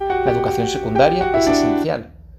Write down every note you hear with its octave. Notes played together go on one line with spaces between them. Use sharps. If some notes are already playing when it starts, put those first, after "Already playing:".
Already playing: G4 G5
F#4 F#5
G4 G5
G4 G5
F#4 F#5
E4 E5
D4 D5